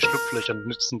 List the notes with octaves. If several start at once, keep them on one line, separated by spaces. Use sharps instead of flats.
A#4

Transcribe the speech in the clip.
Schlupflöcher nützen,